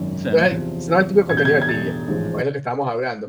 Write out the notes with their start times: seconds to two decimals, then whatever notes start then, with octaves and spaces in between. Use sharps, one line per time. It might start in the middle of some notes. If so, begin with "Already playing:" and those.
Already playing: G#1 F#2 D#3
0.50 E2 C3 F3
1.29 E2 B2 G3 G#6
1.37 G6
1.45 G#6
1.62 G#6
1.69 A6
2.08 A1 G#2 F3 G#3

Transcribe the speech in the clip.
no es, no es el tipo de contenido de tibia. Es lo que estábamos hablando.